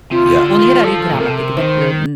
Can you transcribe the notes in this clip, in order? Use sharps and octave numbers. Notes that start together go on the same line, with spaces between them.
C3 F4
C3
D3
F4
D#3
A3
G3
F3 A4
A#2
C3 A#4
A4
A#4
D#3 C5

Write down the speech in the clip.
Jā. Un ir arī gramatika, bet eh,